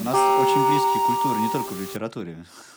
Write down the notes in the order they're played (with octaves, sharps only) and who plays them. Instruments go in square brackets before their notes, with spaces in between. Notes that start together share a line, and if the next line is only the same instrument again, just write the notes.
[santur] G4 [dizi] A#5